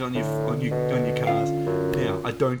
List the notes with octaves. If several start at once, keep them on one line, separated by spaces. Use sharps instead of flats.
A2 D3
B2
C#4 F4 F5
F#2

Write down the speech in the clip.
on your on your on your cars. Now, I don't